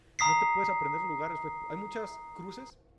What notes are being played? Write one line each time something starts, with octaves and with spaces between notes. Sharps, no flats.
A#5 D#6 B6 C7